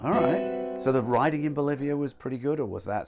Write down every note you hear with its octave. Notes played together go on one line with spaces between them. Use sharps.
G3 C4 F#4 B4 E5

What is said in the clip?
All right. So the riding in Bolivia was pretty good, or was that